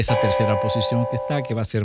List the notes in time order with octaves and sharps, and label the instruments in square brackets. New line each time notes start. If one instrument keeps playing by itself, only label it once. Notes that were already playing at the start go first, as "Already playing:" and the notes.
[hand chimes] C5 D5 G5 G#5 B5